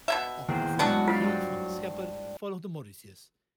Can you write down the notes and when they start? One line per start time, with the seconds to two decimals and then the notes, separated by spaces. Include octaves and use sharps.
0.08 B2 A#3 E5
0.48 E2 A#2 D#3 G#4 C5 G5
0.79 A2 F#3 G#3 B3 D4 F#4
1.08 F4 C5 D5 F5
1.24 G2